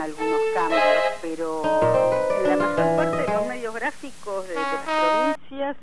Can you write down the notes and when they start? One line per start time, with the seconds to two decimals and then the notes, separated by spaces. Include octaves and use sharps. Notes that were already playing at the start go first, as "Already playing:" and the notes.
0.18 A4
0.70 G#4 C5 D#5 E5
1.64 D#4
1.82 A#2
1.94 C4
2.12 B4
2.30 D5
2.45 D4
2.60 F4
2.77 E3
2.98 E5
3.13 D#5
3.27 G#3
4.56 C#4
4.87 D#4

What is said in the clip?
algunos cambios, pero en la mayor parte de los medios gráficos de, de las provincias